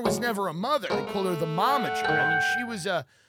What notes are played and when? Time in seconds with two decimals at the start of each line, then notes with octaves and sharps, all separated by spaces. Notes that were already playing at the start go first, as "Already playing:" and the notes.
0.06 A2 F#3 G#3
0.90 F3 G#3 B3 A#4
1.07 A3
1.66 F#5
2.05 D#3 A4 G5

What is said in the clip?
was never a mother. They called her the momager. I mean, she was a